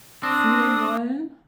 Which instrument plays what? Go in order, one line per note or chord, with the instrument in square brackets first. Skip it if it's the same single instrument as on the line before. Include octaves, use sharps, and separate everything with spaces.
[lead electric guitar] C4 [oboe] D4 [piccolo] D#6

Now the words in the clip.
fühlen wollen,